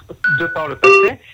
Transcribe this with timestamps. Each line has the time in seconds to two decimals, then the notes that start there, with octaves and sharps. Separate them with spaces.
0.24 F#6
0.84 G4